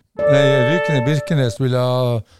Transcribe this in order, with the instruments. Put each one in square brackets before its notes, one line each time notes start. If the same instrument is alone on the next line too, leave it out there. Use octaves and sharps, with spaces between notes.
[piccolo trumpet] A4 [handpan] D5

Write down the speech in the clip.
Nei, Rykende Birkenes ville ha